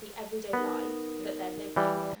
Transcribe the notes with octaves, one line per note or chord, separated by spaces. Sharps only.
B3 D#4 A#4
E3 G3 D5